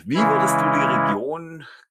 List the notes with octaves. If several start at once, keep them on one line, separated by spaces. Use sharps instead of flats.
C#3 E3 G#3 C#4 E4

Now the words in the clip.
Wie würdest du die Region